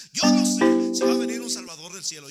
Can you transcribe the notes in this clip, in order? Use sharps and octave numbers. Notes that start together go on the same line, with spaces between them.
G3 B3 D4
B3 E4 G4 C5
B3 E4 G4 C5